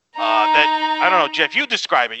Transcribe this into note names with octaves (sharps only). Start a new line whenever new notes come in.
D#4 A#5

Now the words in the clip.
uh, that I don't know, Jeff. You describe it.